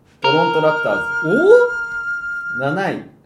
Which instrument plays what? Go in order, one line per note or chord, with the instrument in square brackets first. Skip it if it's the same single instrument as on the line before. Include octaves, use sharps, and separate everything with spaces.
[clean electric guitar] A#4 [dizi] F6